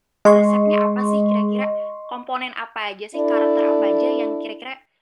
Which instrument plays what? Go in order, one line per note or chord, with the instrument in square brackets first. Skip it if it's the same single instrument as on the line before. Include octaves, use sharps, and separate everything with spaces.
[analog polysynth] G#3 [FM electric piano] D#5 C6 C#6
[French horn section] D4 E4 A4 D5